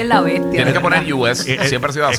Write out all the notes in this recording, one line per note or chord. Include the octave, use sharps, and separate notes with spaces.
F3 C4 C#4 A#4 C#5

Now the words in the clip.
es la bestia. Tienes que poner. US. Eh, eh, Siempre ha sido así.